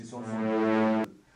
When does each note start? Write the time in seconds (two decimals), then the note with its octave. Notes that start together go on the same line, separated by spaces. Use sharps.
0.14 A2